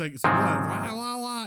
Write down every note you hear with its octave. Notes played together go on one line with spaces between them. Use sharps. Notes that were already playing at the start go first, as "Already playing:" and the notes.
G#2 C3 D#3 F3 F#3 C4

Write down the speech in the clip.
like, it's like what? Wah, wah, wah.